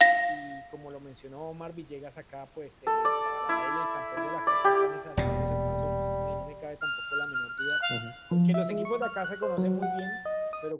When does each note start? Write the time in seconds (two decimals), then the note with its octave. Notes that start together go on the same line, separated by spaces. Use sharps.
0.01 F5 A#6
2.87 A4
3.05 D5
3.49 E4
4.17 E4
4.47 D5
4.64 G4
5.17 E1 A#2 G3
6.81 F6
7.33 F6
7.58 F#6
7.81 F5
8.31 F3
8.54 E5
8.71 G#3
8.85 C#6
9.02 F6
9.24 F#6
9.42 C5
9.58 F#3
9.82 F#5
9.99 A6
10.25 D#5
10.53 D#6